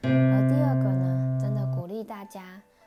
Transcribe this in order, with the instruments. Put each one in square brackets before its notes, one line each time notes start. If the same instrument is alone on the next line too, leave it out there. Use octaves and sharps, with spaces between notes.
[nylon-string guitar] C3